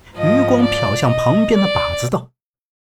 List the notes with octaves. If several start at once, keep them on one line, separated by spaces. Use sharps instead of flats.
G#2 F3 D#5
D5
D#5
D5